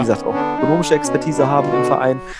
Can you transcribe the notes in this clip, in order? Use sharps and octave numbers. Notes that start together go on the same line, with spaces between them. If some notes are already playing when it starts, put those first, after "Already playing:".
Already playing: D#3 C#4
B3
D3 D4
G3 D#4
D3 D4
B2 C#4
D4
G3
E4
B2
F4
D3 F#4
F#3